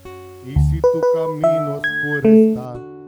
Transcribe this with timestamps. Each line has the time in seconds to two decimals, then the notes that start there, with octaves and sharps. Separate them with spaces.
0.56 D2
0.84 B4
1.03 B4
1.44 E5
1.84 G#6
2.25 A3